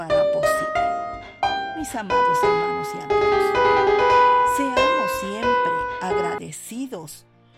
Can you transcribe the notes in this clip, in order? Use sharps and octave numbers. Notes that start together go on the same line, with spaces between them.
D5
D#5
F5
G5
B4
G#4
G#4
G#4
G4
B4
G#4
G4
G#4
B4
B4
C5
B4
G#4